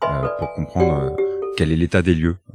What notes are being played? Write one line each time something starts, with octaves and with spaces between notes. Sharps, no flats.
B4 D#5 E5 G#5 B5 C6
A4 B4 D5
G#5
F#4 G4 C#5 D5 F#5 G5
G4
A4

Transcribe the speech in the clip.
pour comprendre quel est l'état des lieux